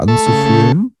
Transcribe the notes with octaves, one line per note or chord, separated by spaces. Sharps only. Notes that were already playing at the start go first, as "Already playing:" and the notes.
A3 A4
C#3
A3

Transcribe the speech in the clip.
anzufühlen.